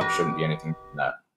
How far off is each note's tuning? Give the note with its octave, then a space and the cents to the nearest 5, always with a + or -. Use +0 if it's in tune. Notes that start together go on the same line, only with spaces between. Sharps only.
G4 -40 B4 -30 D#5 +0